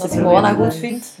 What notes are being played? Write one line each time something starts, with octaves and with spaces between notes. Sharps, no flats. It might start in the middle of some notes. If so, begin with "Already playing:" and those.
A#2 F3 D#4
A#2 F4